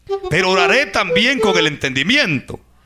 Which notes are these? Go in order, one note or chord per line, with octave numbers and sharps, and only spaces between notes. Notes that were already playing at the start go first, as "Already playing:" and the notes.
G4
F#4
F#4
G4
B4
A4